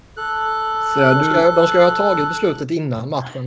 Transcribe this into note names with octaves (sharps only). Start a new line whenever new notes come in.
A4 F#6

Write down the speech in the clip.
Säga, De, du, ska, de ska ha tagit beslutet innan matchen.